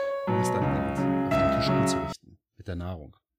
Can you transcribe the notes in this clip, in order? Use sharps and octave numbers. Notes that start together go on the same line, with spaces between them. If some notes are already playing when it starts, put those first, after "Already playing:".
Already playing: C#5
B2 F#3
C#2
C#3 F#3
C#2 E5
C#3 F#3